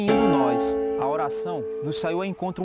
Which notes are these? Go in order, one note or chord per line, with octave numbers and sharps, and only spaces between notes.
A3 C#4 A4 F5 G5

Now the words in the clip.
indo nós à oração, nos saiu ao encontro